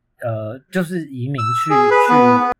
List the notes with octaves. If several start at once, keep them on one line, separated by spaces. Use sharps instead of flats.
E6
G#4
B4
B3